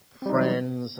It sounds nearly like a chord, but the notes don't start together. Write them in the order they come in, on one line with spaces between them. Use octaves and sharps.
C4 G3 D#4 E3 F#3